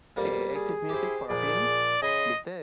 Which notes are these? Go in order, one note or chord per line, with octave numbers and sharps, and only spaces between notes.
F2 G3 A#3
G#4
E4 G4 C5
A#1 G#4 D5
C#3 D#5 G#5 B5 C6